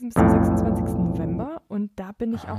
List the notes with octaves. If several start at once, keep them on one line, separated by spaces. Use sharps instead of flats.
B1 F2 A2